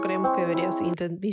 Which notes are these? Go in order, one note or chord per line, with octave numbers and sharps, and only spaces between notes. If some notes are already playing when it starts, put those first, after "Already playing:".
Already playing: G#3 E4 C#5
C4
E4